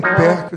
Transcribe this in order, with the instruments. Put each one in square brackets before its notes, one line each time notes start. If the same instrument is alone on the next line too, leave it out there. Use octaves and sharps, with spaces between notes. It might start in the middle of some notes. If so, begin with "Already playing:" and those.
[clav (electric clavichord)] F3 A#3 D#4 [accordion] F#3
[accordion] G3
G#3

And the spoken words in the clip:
perto